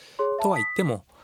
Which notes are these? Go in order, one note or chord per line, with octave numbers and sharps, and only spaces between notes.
G#4 C#5 C6
E5 A5
D#6 B6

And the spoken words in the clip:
とは言っても